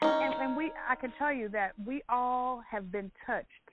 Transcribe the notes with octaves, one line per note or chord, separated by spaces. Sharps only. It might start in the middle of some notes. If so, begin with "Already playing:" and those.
C#4 D#4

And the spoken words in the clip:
And and we I can tell you that we all have been touched.